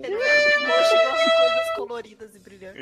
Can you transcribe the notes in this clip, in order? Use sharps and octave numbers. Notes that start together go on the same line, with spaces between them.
D5
E5
E5